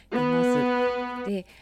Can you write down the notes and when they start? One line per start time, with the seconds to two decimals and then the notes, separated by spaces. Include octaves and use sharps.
0.12 B3